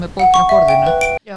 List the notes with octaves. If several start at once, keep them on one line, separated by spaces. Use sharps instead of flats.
F#5
C#6
E5
G5
B4
D7